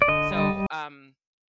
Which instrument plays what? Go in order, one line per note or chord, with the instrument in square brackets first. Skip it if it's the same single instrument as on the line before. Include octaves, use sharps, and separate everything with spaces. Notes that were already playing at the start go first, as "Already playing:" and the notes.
[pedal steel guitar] D5
D3 D#5
G3